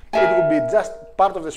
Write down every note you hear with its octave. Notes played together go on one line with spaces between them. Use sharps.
A#4 E5 G#5